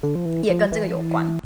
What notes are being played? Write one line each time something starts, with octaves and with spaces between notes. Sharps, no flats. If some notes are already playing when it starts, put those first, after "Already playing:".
D3
F3
E3
F3
E3
F3
E3